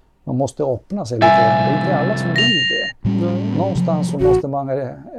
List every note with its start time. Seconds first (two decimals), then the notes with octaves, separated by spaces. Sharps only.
1.22 C3 F3 G3 E5 G#5 A6
2.36 A#6 F7
3.05 A2 G3 C#4
3.75 C3 F3 F#3
4.20 A1 F#4